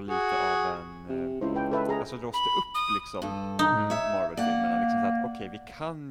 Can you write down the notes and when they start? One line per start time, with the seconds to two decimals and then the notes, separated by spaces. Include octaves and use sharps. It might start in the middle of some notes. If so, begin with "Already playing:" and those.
0.09 F#4 G#4
1.09 C3
1.41 C#2 E4 C5
1.55 B4 G5
1.72 A4 B4 E5
1.89 G#4 A#5
2.34 B5
2.75 D#6
3.22 G2 A4
3.59 D#4
3.90 C#5 E5
4.37 A#3 D5 F#5